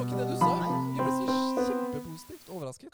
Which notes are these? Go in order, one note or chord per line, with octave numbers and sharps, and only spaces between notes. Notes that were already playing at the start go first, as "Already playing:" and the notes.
Already playing: B2
G3
F3 B5
C3
C4
C4
B3